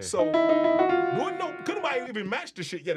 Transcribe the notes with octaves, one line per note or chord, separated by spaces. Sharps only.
D#4
E4
D#4
E4
F#4
F4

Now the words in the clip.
So, no, no, couldn't nobody even match the shit yet.